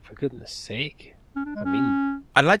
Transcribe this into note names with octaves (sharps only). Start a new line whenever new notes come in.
C#4
D4
G#3
C#4